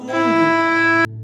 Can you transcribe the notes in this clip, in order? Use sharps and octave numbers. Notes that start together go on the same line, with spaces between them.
E4